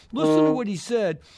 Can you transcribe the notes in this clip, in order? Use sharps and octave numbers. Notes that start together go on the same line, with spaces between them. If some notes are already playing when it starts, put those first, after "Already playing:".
D#3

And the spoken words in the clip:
Listen to what he said